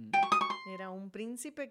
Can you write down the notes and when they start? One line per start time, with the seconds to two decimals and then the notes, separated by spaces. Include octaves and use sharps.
0.13 G5
0.23 C#6
0.32 D#6
0.41 C#6
0.50 C6